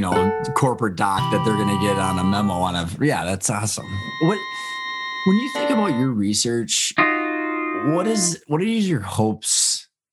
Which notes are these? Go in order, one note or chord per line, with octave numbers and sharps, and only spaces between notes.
A4 F#5
C3 E3 G4 B5
C6 A#6
B3 D4 A4
D#4 F4 F#4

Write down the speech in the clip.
know corporate doc that they're going to get on a memo on a yeah that's awesome. What when you think about your research what is what are your hopes